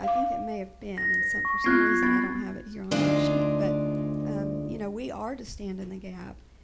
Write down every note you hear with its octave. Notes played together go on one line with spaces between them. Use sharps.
F5 D6
A#6
C#6
B3 C4 F4 F#6 G#6 C7
B3 F4 A6
D2 G#3 D4 D#4 F4 C5